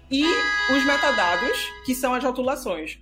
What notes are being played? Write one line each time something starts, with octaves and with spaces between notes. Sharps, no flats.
G#4 B5